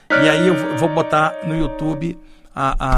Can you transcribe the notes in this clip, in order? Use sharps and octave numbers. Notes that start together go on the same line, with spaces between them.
D#4 C#5 D5 F6 F#6 B6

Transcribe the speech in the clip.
E aí eu vou botar no YouTube a,